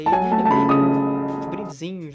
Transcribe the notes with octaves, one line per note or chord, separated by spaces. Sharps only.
A5
F#3 G#5
A3 A5
A5
C#3 B5
C#3 D#6